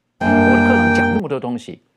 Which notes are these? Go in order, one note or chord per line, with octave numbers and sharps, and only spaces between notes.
F#2 G3 A#3 D4 G5